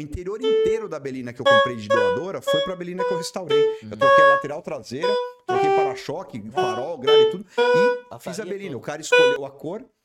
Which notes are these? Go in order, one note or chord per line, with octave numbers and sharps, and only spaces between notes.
A4
C#5
C#5
B4
C#5
B4
A4
C#5
B4
F#4
G4
F#4
A4
B4
B4